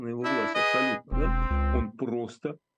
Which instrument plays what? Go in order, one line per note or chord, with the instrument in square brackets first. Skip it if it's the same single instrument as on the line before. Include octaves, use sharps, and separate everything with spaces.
[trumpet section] D4 E4
G#4 B4 D#5
[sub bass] E1 [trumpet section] C4
[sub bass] C#2